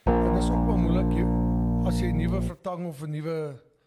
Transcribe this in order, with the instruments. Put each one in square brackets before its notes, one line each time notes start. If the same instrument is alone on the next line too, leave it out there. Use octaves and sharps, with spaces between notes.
[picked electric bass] A#1 A#2